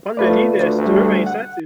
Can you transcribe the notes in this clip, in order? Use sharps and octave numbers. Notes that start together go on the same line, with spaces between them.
A3 F4 B4 D5
D2
G3
F#5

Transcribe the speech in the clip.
prendre le lead. Si tu veux, Vincent, c'est